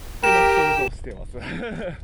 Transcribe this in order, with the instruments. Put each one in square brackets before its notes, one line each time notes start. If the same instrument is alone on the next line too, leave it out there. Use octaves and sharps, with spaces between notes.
[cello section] G4 [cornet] A#4 [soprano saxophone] G5 [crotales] E7